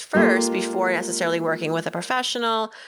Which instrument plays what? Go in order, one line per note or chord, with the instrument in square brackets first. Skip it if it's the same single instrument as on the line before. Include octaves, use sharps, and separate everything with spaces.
[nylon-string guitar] G#3 A#3 F4 G4 A4 A#4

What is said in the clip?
first before necessarily working with a professional